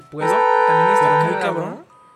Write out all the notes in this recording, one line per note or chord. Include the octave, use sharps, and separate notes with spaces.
A4 B4 G5 A#5